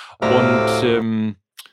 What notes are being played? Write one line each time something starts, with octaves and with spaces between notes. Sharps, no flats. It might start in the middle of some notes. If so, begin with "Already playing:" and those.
D2 A2 C3 F5 A#5 D6 E6 F6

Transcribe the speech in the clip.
Und ähm,